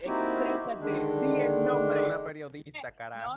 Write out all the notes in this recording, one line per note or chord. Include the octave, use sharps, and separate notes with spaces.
A#3 C4 D#4 E4 F#4 G4
D3 D#3 G#3 D4